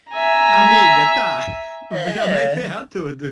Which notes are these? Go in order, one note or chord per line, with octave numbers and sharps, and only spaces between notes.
E5 G#5 A#5